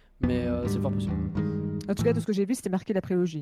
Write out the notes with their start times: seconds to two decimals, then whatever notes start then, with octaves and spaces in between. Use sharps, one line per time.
0.23 B1 F2 B3
0.63 D2 G#2 G3
1.07 A1 E2 G2
1.35 G2 D#3 G#3
1.99 A2 E3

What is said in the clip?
mais euh, c'est fort possible. en tout cas, de ce que j'ai vu, c'était marqué la prélogie.